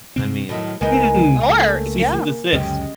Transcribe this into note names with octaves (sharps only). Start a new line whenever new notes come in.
G2 C3 C4
A2 D#3 F#3 E4
C#2 G#3 B3 D#4 E4 A#4 G#5
A3 A#3 E4 A4
C#2 F#2 D3 G#3 C#4 G4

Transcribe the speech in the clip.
I mean, Hmm. Or Cease yeah, and desist.